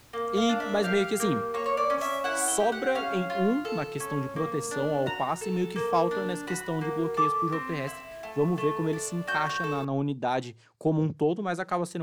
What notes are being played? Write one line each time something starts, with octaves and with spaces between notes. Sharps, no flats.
A#3
F5
D4
E5
G4 F5
A#3
A#3 C#5
C#5
D5
C#4
E5
E4 F#5
G5
G4
F#5
C#4 F5
F4
A4
C#4
A#3
D4
F#4 A#5
A4
A#3
D4
F#4 B5
A#3
A3 D6
C4
E4
A3
A3
D4
F#4 G6
G6
A4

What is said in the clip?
E, mas meio que assim, sobra em um na questão de proteção ao passe e meio que falta nessa questão de bloqueios para o jogo terrestre. Vamos ver como ele se encaixa na, na, unidade como um todo, mas acaba sendo